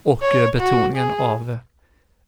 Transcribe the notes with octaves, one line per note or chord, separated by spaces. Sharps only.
C#5
F#4
G#4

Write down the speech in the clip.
Och eh, betoningen av